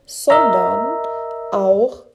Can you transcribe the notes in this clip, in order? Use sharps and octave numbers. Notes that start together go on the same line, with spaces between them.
A#4 D#5 E5 A#5